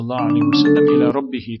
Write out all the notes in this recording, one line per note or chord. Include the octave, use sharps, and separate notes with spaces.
D3 G#3 B3 D4
D4
C#4
C#3 F#3 A3 D4
A4
A4
B2 A3 D4